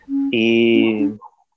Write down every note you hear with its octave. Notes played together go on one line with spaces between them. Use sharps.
C#4
C#4
D4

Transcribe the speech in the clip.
Y